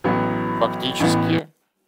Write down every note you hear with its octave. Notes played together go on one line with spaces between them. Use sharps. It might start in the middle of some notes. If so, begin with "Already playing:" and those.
A1 A2 F#3 B3 E4
A1 A2 E3 B3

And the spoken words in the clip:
фактически